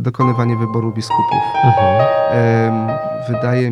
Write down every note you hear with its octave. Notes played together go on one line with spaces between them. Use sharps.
C6
A#5
G#5
G5
C#5
D#5
D#5
D#5